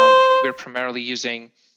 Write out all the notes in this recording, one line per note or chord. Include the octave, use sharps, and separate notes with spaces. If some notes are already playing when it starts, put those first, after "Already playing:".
Already playing: C5